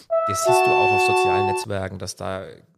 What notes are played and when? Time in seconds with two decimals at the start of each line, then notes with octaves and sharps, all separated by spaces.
0.11 E5
0.46 F#4 A5